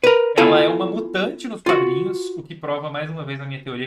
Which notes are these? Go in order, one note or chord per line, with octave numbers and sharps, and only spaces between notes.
A#4 B4
B3 E4 F4 A4 G#5
F4 F#4